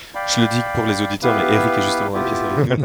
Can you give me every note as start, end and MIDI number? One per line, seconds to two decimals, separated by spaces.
0.15 1.13 74
0.15 1.13 77
0.15 1.13 79
0.15 1.13 83
1.23 2.07 59
1.23 2.07 64
1.23 2.07 67
1.23 2.07 71
1.23 2.07 77
2.14 2.59 59
2.14 2.59 64
2.14 2.59 65
2.14 2.59 67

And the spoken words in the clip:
Je le dis pour les auditeurs, mais Eric est justement dans la Oui. pièce avec nous.